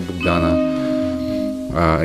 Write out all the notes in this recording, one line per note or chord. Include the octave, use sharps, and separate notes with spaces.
C4 D#4 D#5